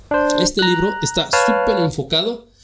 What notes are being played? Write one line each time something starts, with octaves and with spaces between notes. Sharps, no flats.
D4 C5
A#5 F#6
B4 C#5 F5 A5 F6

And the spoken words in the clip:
este libro está súper enfocado